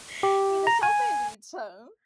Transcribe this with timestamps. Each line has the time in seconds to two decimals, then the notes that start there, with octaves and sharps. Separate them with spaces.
0.23 G4
0.67 A#5
0.83 G#5